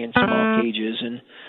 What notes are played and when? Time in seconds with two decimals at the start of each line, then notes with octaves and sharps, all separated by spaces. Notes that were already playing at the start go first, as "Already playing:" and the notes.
0.16 B3
0.22 G3
0.28 A3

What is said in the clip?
in small cages and